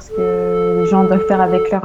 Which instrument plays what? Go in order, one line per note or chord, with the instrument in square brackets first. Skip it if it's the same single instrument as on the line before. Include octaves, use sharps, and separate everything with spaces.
[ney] A4
A4